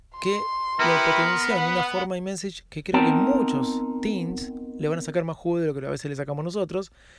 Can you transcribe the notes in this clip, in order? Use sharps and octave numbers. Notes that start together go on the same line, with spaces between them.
C6
B3 E4 G4 A#4 B4
B4 F#5
B3 C4 D#4 A#4 G5 A5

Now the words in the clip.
que lo potenciaron de una forma iMessage que creo que muchos teens le van a sacar más jugo de lo que a veces le sacamos nosotros